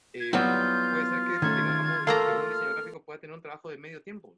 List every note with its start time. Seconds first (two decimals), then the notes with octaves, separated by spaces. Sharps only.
0.20 G#6
0.33 F#3 G3 B3 C4 E4 F4 G6
1.42 D#3 A3 C#4 G#6
2.07 A3 A#3 F5 A#5 E6
2.50 F6